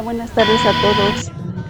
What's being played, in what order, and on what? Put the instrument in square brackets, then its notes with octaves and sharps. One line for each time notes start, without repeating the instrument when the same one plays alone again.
[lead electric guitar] D#2 B4